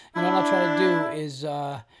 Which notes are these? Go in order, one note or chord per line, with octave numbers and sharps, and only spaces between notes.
D4 E4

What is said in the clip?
You know what I'll try to do is uh